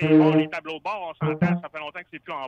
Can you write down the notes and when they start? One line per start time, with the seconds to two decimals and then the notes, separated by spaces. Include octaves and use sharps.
0.02 D#3
1.22 D#3
1.42 F3